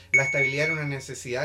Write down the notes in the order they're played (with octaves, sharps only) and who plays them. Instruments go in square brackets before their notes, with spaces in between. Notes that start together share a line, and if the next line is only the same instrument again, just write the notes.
[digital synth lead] C#7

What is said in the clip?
la estabilidad era una necesidad